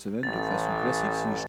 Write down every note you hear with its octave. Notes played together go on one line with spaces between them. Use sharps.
A1 A6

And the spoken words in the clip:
semaine, de façon classique si je